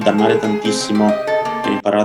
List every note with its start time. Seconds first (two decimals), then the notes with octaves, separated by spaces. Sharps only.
0.01 F3
0.18 G#4
0.30 E3
0.44 G#4
0.65 C4
0.80 C4
0.95 G4
1.08 D#5
1.27 A4
1.45 A#3
1.64 C4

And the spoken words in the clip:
dannare tantissimo per imparare